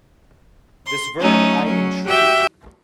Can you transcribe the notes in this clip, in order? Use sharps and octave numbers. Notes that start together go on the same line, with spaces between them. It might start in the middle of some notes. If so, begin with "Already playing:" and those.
C6
F#3 A3 C#4 D#4
F#3 C#4
F#4 G4 E5 G5